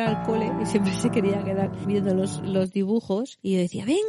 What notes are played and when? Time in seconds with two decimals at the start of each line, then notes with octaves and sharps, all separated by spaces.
0.06 A#1 G#5
0.27 G3
0.33 A5
0.45 E3 G#5
0.59 A5
0.65 A2
0.84 A2
1.04 A#1
1.22 A2
1.42 A2
1.62 F#2
1.80 D3
2.00 D3
2.20 G#1